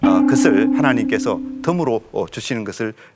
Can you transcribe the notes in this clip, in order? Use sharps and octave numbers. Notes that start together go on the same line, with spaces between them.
C4 D4